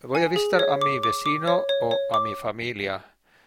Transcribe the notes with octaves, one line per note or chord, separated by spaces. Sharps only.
G#5
G#4
C#5
D6
D6
D6
C#5
C#5
C#5
D6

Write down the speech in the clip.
Voy a visitar a mi vecino o a mi familia.